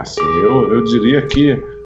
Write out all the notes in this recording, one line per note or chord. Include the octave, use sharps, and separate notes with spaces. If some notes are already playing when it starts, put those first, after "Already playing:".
G#4 D6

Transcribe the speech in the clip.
Assim, eu, eu diria que